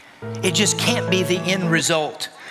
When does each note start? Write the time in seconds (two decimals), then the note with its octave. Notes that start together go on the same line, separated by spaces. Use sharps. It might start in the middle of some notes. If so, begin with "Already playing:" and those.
0.22 A2 A#4
0.43 A#4
0.51 E3
0.65 A4
0.79 A2
0.87 B4
1.07 A3 C#5
1.35 E3 C#5
1.63 A3 B4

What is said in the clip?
It just can't be the end result.